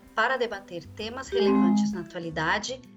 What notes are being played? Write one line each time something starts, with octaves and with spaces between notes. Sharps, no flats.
G4
G#3
C4
G#3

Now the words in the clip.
para debater temas relevantes na atualidade,